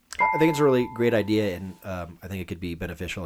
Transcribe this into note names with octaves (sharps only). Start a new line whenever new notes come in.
A5 B5 C7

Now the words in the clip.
I think it's a really great idea, and um, I think it could be beneficial